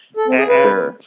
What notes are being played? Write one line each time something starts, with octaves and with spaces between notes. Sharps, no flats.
A4
C4
G#4
B4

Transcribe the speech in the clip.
And, sure.